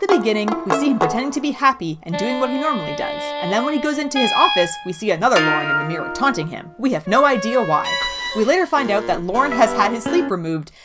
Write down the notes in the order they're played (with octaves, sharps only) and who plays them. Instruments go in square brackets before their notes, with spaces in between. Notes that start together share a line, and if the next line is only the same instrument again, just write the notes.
[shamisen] F4 G#4
E4 F4
C#4 C5 E5
G#3 A3 B3
[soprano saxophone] D4
G#5
[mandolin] D#4 F4 A#4 F5
[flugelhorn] C#5
[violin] B5 B6
[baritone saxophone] A#2
G2
[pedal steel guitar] B3 E5
[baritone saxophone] A#2 [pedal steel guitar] C#4 D4